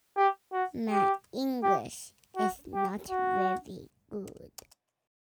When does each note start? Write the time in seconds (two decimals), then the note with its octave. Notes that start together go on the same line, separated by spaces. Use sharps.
0.17 G4
0.53 F#4
0.90 G4
1.63 G4
2.36 F#4
2.74 G4
3.10 F#4